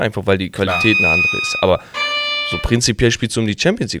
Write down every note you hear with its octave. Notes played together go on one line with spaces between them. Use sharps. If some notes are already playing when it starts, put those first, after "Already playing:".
D#6
D5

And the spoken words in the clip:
Einfach weil die Qualität eine andere ist. Aber so prinzipiell spielst du um die Champions League.